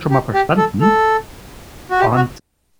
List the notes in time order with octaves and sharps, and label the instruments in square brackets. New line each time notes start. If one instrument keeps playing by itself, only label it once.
[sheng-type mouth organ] G4
G4
A4
A4
F#4
G4
F#4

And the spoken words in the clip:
schon mal verstanden. Und